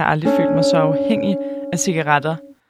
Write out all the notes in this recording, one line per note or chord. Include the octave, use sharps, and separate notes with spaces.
C#4 D4 A4 C#5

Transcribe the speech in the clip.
jeg aldrig følt mig så afhængig af cigaretter.